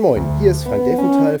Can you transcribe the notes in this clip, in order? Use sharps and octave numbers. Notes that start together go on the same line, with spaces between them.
D2
B3
C#4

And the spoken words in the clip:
Moin, hier ist Frank Delfenthal